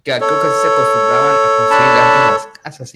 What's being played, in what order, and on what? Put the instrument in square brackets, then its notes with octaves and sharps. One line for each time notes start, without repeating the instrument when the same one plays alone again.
[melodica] A4 C#5
[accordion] D4 A5 B5